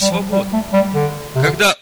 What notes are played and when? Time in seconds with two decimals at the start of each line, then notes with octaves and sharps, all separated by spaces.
0.02 G3
0.11 F3
0.32 G3
0.53 A3
0.73 G3
0.94 D3
1.35 C3
1.43 D3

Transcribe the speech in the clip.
свобода. Когда